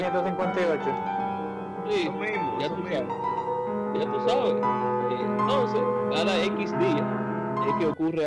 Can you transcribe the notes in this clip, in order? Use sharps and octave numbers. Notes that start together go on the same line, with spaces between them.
F#2 G5
F#2
G3 F#5
D#3
F#2 A5
G#5
F#2
G5
G3 G#5
D#3
F#2
F#2
G3
D#3
F#2 A5
F#2
G3
D#3
B2 A#5
B5
B2
A#5
B3
G#3
B2
B2
B3
G#3
B2 B5
B2
B3
G#3
B2 C6
B2
B3
G#3
G#3
D2
F3
C3
G#3
D2
F3
C3
C6
G#3 B5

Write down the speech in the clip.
358. Sí, Eso mismo, ya eso tú mismo. sabes. Ya tú sabes. Eh, entonces, cada X día es que ocurre